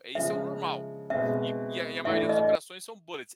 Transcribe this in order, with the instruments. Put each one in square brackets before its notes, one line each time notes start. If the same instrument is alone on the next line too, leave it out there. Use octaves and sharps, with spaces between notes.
[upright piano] C#3 F3 G#3 [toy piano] E5
[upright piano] B2 G#3 C4 [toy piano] E5
[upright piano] A2 E3 A3 D4 [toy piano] E5
[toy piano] D#5